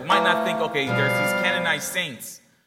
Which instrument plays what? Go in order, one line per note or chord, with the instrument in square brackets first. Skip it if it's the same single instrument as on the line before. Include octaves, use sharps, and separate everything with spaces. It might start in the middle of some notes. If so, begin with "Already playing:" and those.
[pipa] E3 A#3 [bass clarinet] A3
[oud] B2 F3 [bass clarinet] G3 [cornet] F5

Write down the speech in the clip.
We might not think, okay, there's these canonized saints.